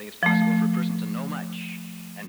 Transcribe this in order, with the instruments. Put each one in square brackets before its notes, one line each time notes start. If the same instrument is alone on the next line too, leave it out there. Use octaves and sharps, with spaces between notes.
[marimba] F3 A3